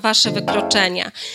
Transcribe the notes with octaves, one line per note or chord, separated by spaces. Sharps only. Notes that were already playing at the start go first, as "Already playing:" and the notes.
B2 D3 F3 A3 D#5
F2 C#4 E4 G#4 E5 F5 G5